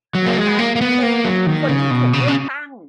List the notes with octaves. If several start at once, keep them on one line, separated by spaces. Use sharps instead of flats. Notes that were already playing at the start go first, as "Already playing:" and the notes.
F#3
A#3
G#3
A#3
A#3
B3
A#3
F#3
D#3
C#3
B2
C#3
B2
C#3